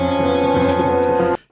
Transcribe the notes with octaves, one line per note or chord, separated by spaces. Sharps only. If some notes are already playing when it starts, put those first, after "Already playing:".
Already playing: F2 C#4
F3 B3
F2
F3 B3
F3